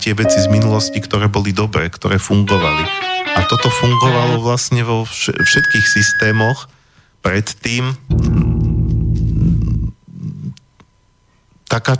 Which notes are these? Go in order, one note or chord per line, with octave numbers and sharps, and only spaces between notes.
C#4 D#5
B4
D#4
G4
F#4
D4
D#5
B4
C6
D#3
G#6
A1 D#2 A#2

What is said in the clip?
tie veci z minulosti, ktoré boli dobré, ktoré fungovali. A toto fungovalo vlastne vo všetkých systémoch predtým taká